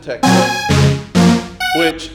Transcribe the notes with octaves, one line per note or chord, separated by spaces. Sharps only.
A#2 F#3 C4 G#5
F2 C#3 G#3
F#2 F3 A#3
F#5